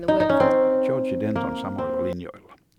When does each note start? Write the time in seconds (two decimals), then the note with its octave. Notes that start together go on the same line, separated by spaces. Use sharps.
0.08 D#4
0.20 D#4
0.29 C#4
0.40 C4
1.36 A#3
1.78 C4